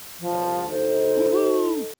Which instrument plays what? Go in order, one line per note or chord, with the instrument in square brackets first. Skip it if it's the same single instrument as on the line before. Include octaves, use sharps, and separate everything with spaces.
[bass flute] F3
[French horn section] D#4 A4 [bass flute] C5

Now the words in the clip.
Oh, Woohoo!